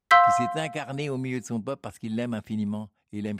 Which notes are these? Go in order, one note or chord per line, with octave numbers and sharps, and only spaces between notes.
F5 C6 E6 G6 B6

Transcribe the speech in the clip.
qui s'est incarné au milieu de son peuple parce qu'il l'aime infiniment et il aime